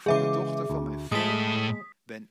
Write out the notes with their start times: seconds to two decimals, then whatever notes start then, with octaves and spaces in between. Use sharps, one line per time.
0.06 C#3 E3 G#3 G#4 E5 D6
0.70 D2
1.12 A2 G#3 A4 D#6 B6